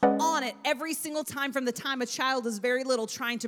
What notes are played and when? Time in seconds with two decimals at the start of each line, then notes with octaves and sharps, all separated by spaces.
0.03 G#3 C#4 B4 D5 D#5 F#5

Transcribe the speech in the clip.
on it every single time from the time a child is very little, trying to